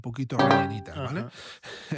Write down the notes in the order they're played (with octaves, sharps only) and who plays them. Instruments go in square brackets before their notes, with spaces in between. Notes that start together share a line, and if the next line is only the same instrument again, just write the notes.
[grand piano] C#3 G3 C#4 [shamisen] G4
[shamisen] G4